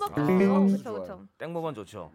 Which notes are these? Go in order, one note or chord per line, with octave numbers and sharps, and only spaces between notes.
D3
F#3
G3